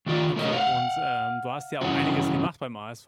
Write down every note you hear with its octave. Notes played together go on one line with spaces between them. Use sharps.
D#3 A3 F4 D5
A3 F#4 A#4 C#5 D#5
F5 F#5
G2 C#3 E3 C#4 F#4